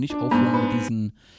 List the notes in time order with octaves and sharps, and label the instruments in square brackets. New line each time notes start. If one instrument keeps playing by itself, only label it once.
[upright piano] D4
G#2
B3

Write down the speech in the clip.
nicht aufhören mit diesen